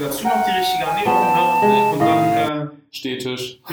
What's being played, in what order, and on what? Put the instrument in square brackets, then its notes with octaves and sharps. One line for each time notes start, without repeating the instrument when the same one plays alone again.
[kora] A#4 G5 [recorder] F#5
[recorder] G#5
[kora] F3 B3 C#4 [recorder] A5
[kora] G5
C3 G#3
[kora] A2 D#5 [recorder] F5